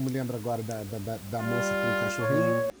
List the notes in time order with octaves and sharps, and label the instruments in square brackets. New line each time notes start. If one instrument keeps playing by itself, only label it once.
[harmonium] G3 [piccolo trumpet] F4
[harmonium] A#2 [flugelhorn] C#5